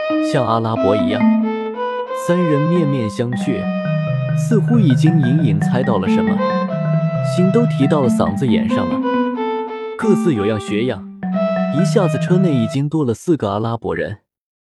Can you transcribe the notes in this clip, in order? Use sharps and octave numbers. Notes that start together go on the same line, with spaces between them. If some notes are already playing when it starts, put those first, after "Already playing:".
Already playing: D#5
D#4
C4 E5
B3
D#5
A3
A4
B4
C5
G3
G3
F#3 D#5
F#3
D#3
C3
D#3
D#3
D#3
C3
D#3
F#3
E3
D#3
F#3
G3
A3 A4
G3
C5
F#3
D#3 E5
D#3
E3
C3
D#3
D#3
F#3
A3
G3
A3
B3 C5
C4
B4
B3
A4
A4
A3 G4
G4
G3
F#3
G3 E5
F#3
D#3
D#3 D#5
E3
D#3
E5